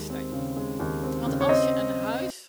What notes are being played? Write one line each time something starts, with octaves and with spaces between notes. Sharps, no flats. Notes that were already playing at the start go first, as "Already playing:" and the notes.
Already playing: D#2 G#3
C4
C#3
G#3
D#2
C4
C#3
C#5
C4 D#5